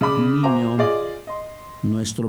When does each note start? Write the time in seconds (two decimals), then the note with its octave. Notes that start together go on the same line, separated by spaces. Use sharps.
0.01 C#3 D5 B5 D6
0.43 F#4 C5 E5 G#5 A#5 D6
0.78 F4 G#4 D5 D#5
1.27 D#5 C6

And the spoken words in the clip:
niño, nuestro